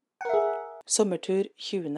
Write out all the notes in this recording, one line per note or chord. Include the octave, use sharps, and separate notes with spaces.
G#4 A#4 E5 F#5